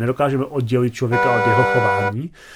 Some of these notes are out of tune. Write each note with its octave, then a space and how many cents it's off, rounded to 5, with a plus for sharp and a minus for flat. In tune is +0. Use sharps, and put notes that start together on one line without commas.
G3 +0 B4 -20 F#5 -25